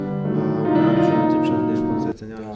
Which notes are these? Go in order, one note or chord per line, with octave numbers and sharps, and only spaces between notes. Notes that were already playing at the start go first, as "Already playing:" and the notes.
Already playing: D3 G3 B3 D4
D#3 F#3 A3
C3 D#3 G3 D#4 F4
D4 E4
D#4
D#4 F4
C#3 F3 A#3 D#4
A#2 F#3 A#3
C#3 F#3 A3